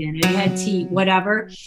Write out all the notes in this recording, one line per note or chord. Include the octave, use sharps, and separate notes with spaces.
F#3